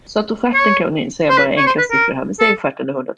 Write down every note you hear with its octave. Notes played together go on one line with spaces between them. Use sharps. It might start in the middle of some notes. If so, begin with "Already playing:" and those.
C#5
C5
B4
C#5
C5
B4
A#4
A4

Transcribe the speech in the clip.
Så att offerten kan ni säga bara enkla siffror här, vi säger offerten är 100